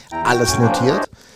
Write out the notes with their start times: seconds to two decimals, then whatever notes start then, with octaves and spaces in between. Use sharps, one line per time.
0.12 E2 E4 G5 A#5
0.27 F#4 G5
0.49 A2 C#4 G5 G#5
0.62 F3 A#3 D4 B4 C5
0.76 C#4
0.89 D4 E4 G4 C5 C#5 D#5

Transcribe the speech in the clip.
alles notiert.